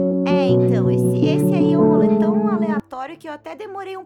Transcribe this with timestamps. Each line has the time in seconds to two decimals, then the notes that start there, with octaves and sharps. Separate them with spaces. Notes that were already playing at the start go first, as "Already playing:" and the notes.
Already playing: F#3 C#4
0.11 C#4
0.30 F#3
0.48 B2
0.67 F#3
0.85 B2
1.03 F#3
1.22 D3
1.41 F#3
1.60 D3
1.79 A3
1.97 G#3